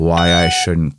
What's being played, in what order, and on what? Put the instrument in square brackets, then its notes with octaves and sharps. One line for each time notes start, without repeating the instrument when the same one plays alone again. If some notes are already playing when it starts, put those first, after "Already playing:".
[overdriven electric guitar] F#5